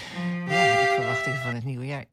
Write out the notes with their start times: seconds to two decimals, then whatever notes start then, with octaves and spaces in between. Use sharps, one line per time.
0.12 F3
0.49 G4 F5
1.02 E5